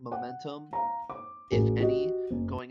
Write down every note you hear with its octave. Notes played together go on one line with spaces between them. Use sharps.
F#5
F5 A#5
D6
A1 F#4 G#4 A#4
F#4 G4 D#5
F#1